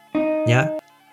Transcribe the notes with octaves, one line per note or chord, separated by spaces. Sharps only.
D#4